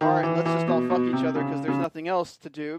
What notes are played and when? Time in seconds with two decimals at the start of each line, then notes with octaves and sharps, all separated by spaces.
0.01 D#3
0.23 E3
0.46 E3
0.68 B2
0.90 B2
1.13 C3
1.35 C#3
1.68 C#3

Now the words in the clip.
All right, let's just all fuck each other because there's nothing else to do.